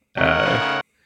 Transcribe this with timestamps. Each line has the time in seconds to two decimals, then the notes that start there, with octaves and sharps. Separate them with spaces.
0.17 C3 A3 D#4 A#4 C#5 F#5
0.46 C#3
0.61 C#3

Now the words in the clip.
uh